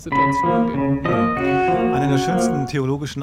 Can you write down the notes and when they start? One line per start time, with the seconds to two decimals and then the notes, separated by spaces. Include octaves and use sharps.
0.12 C#3 B5
0.43 F3 A#3
0.74 C#3
1.05 F3 A#3 D#5
1.37 C#3 F#4
1.68 F3 A#3
1.99 C#3
2.30 F3 A#3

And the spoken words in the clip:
Situationen gehen. Hm. Einer der schönsten theologischen